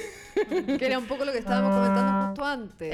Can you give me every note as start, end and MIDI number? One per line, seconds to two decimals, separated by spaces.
1.46 2.33 55